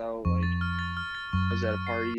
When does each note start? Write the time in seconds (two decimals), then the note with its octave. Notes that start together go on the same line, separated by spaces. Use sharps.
0.25 F2 C#6
0.43 A6
0.61 F6
0.79 A6
0.97 F6
1.15 A6
1.33 F#2 C#6
1.51 F6
1.69 F6
1.87 C7